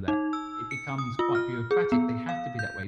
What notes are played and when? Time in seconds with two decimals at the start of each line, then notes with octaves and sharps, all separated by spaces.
0.08 D#4
0.33 E6
0.71 C#7
0.98 D#6
1.19 F4
1.35 F6
1.71 G#4
1.92 B3
2.29 F5
2.59 G6